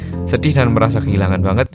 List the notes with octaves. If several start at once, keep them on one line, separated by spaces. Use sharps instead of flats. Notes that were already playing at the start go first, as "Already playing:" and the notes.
Already playing: F1
F2
F1
C#3
F1
F2
F1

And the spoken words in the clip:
Sedih dan merasa kehilangan banget.